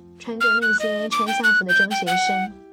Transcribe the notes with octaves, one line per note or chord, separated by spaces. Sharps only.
F6
F#6
D#5
D6
G5
F#6
G6
G5
F#5